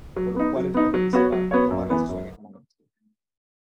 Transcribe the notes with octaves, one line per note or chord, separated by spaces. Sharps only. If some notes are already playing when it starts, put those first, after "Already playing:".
F#3
B3 D#4
F#3
B3 D#4
F#3
B3 F#4 C#5
F#3
B3 F#4 C#5
F#2
E3 B3
F#2